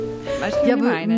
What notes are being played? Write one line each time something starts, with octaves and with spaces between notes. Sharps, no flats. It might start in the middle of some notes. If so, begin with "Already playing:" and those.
Already playing: A#2 D4 A4
C#5
D5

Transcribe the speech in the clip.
Weißt du, Ja, ich meine?